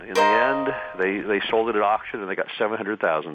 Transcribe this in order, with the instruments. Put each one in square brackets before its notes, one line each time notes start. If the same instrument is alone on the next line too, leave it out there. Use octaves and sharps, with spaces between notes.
[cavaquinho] A#4 C5 D#5 F5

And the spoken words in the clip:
In the end, they they sold it at auction and they got seven hundred thousand